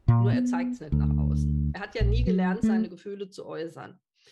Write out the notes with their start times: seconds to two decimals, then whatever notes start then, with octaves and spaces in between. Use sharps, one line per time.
0.08 A#2
0.33 B3
0.92 D2
2.01 A#1
2.27 F#3
2.63 A3